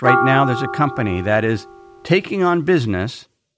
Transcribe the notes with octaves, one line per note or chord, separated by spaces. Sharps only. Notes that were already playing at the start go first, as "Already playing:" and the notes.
F4 G4 G5 C#6 D6 F6